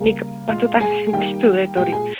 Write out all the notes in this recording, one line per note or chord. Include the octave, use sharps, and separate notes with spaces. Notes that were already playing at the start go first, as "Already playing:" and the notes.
Already playing: C#3 G3 A#3
A#2 G#3 F4 F5
G#4 G#5
D#3 G3 A#3 G4 G5
A#2 G#3 G4 G5
G#4 G#5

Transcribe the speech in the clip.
nik batzutan sentitu dut hori.